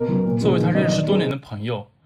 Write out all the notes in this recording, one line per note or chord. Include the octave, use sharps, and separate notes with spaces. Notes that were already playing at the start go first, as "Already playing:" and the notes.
Already playing: B2 A#4
F#3 B3
A#2
F3 G#3 B3
D#3
F#3 B3 D#5
D#3 D5
G#3 B3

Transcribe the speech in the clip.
作为他认识多年的朋友，